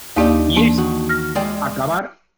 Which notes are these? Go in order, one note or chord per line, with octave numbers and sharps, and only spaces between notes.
D#2 A#3 D4 D#4 G4 D5
E3 A#3 D4
D#3 F#4
F6 A#6
G#3 D5 G5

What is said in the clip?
Y es acabar